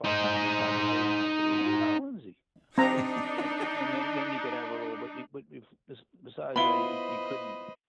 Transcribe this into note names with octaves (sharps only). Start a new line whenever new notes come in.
D#4 C5
C4 D4 D#4 A#5
B3 E4 F4 B4 C5 D#5 B5 G7